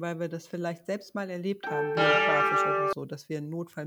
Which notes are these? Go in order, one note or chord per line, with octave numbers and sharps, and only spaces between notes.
A4 G5
G3 F5 G#5
G4